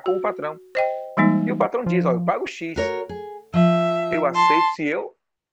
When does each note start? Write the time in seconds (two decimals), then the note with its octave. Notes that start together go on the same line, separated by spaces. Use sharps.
0.06 F#4
0.75 C5 D#5 G5
1.17 E3 G3 G#3 A#3 D#4
1.86 F3
2.76 F#4 A#4 C#5
3.09 G#4
3.54 F3 E5
4.35 A5 C6